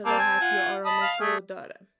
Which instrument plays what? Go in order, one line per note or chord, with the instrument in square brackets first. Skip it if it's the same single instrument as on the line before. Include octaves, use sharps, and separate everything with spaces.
[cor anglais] A#3 [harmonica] C4 A5
[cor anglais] G#5
[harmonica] F4 F#5
D#5 A5 B5
[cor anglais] F5
[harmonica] A3 [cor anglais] G#4